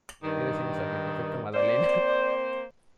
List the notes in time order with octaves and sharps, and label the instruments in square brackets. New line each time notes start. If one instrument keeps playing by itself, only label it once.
[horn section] G2 D#3
[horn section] A#3 C4 C5 [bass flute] D5